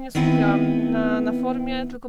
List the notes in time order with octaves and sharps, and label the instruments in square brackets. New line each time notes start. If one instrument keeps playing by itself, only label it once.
[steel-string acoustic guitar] D#3 B3 C4 E4 B4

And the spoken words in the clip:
nie skupiałam na, na formie, tylko